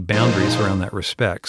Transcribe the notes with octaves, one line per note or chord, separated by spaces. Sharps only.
A#2 F3 G#3 D#4 C5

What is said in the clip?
boundaries around that respect.